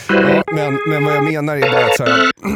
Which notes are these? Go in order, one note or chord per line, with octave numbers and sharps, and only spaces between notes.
G3 E4 F#4 B4 C5
G#4
A4 B4 C#5 F5 A5 A#5
C4 A4 E5 F6 F#6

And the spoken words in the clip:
Ja, men, men vad jag menar är bara att så här,